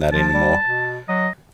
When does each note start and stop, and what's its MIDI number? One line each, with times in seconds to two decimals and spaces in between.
0.12 0.28 53
0.12 1.00 81
0.34 0.56 55
0.65 0.99 47
1.09 1.28 54
1.09 1.29 75